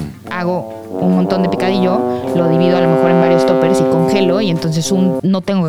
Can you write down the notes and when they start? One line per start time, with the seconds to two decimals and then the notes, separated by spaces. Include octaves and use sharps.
0.25 A2
0.91 F#2
1.24 G2
1.57 B2
2.23 C3
4.86 C3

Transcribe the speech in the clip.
hago un montón de picadillo, lo divido a lo mejor en varios toppers y congelo y entonces un, no tengo